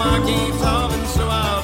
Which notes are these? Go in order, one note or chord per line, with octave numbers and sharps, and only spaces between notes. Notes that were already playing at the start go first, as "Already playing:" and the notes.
A#1 C#4 D4 B4 C6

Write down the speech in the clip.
I can't solve, and so I'll